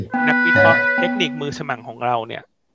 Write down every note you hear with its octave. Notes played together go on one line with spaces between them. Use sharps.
B3 B4
C#5
B3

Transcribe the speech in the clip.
นักวิเคราะห์เทคนิคมือสมังของเราเนี่ย